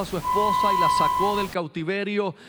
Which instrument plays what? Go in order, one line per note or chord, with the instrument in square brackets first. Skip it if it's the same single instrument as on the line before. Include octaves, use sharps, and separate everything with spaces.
[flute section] B5 C6